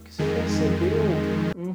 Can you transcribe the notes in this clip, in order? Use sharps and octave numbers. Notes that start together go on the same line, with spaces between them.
F2 D#3 G#3